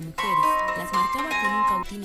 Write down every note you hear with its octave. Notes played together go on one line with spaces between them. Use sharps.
C4 B5 C#6
D#4
C4
C4 C6 D6
C4
G#5 A#5
C4